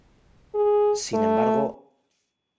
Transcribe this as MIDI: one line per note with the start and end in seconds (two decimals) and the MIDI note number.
0.55 0.94 68
1.14 1.66 57